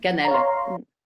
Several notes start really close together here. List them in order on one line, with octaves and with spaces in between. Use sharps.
A#5 C#5 F5 C6